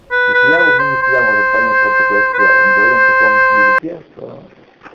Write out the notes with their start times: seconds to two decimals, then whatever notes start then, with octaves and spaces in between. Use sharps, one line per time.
0.11 B4
0.34 B4
0.58 B4
0.79 C5
1.03 C5
2.34 B4
2.39 C5